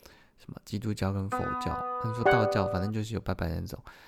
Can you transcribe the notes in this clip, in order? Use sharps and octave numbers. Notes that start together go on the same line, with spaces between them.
B3
G4 D5 F#5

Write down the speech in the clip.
什么基督教跟佛教，那你说道教，反正就是有拜拜那种，